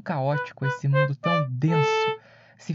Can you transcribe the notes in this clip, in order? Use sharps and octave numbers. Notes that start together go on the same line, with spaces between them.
B4
B4
C5
D5
A4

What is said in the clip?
caótico, esse mundo tão denso, se